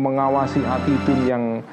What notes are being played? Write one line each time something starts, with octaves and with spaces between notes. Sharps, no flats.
F2 C3 G3 D4 E6
F5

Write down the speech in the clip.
mengawasi atidun yang